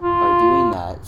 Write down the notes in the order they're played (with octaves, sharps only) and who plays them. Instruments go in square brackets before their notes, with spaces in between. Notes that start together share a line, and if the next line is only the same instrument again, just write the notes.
[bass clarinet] F4